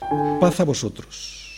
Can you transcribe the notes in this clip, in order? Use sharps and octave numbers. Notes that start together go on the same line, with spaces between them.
G5
D3 G#5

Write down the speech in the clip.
paz a vosotros.